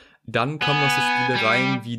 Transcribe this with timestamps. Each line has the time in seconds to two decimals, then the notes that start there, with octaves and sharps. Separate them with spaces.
0.62 B3 G#5
1.36 G3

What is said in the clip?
Dann kommen noch so Spielereien wie